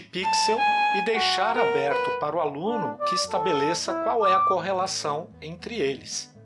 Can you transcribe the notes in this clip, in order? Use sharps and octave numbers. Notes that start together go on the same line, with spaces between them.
A5
G#5
F#4
A#4
B4
D4
D5
A4
E4
D6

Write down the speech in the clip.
pixel e deixar aberto para o aluno que estabeleça qual é a correlação entre eles,